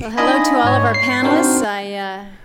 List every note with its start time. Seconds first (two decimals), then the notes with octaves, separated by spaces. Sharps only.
0.17 D4 D#4 F4 D#5 G#5 B5
0.65 G#2 C#5
0.94 C7
1.22 C4 D4 D#4 F#4 A#4 C5